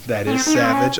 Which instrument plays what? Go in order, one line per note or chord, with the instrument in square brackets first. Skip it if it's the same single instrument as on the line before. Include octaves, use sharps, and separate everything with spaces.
[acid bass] C#4
C4
D#4
C#4
C4
C#4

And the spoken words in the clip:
That is savage.